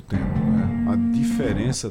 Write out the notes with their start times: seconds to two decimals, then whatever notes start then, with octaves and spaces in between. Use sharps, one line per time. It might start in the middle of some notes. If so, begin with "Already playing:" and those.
0.14 F1 F2 D3 G3
0.35 A3
0.57 A#3
1.31 A#3
1.43 F1 F2 C#3 C#4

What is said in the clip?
tempo, né? A diferença,